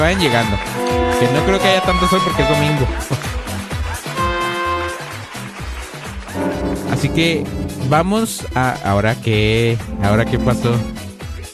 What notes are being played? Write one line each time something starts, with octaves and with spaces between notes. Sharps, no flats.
A4
B3 F4
C#5 F#5
C#6
A4 E5
F3 C5
F#2 C#3 F3 G3 D4 D#4
C2 F3 A3 C4